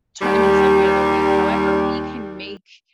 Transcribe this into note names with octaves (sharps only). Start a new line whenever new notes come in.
D#2 G3